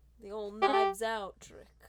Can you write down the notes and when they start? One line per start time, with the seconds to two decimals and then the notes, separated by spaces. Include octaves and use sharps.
0.62 G4
0.68 C#4
0.73 G4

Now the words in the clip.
The old knives out trick.